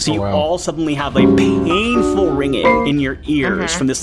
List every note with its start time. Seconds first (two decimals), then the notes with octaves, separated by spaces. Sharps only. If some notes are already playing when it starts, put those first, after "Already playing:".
1.16 G#2 C#3 F#3 G3
1.70 D#6
1.94 D4 F#4
2.64 A#3 C5 B5 C7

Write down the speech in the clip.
So you wow. all suddenly have a painful ringing in your ears from this.